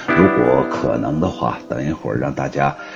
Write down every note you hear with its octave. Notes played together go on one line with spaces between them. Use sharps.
B3 D4 E4 G4